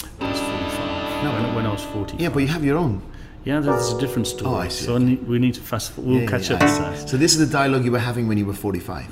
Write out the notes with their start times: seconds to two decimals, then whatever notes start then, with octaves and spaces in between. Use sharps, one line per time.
0.21 G2 C#4 D4 E4 F#4 A4 D#5 A5
3.67 F#4 G#4 A#4 B4 D5 F#5
6.60 D3 A3 F#4